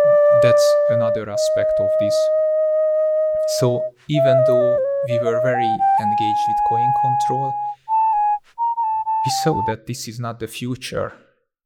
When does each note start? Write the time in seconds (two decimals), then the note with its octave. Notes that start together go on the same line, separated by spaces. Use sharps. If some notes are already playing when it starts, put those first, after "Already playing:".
Already playing: D5
1.33 D#5
4.15 E5
4.39 D#5
4.61 D5
4.78 C5
4.85 C#5
5.09 D5
5.25 E5
5.32 D#5
5.54 G5
5.79 G5
5.98 A5
6.02 G#5
7.89 A5
8.13 G#5
8.59 A#5
8.77 A#5
8.83 A5
9.06 A5
9.30 G5
9.53 A5